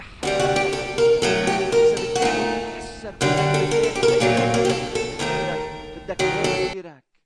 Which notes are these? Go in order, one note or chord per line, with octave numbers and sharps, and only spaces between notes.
D2 C3 G3 F#4
F#4
G4
A4
A#4
A2 F#3 A3 A4
G4
A#4
A4
F#4
A#2 A3 D#4
F#2 D3 G3 D#4
F#4
A4
A#4
A4
G4
A#4
A4
A#2 F#3 A3 D4
C4
A#3
G4
A4
A4
D#2 D#3 A3 A#4
F#2 D#3 F#3
A4